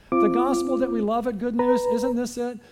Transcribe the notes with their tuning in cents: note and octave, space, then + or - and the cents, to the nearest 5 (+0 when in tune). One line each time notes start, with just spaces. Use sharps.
C4 +0 F4 -25 D6 +5
B4 +0 A#5 +0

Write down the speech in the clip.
The gospel that we love at Good News, isn't this it?